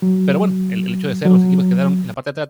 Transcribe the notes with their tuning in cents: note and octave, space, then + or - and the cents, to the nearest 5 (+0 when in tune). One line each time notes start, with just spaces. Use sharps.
F#3 +15
F#3 -10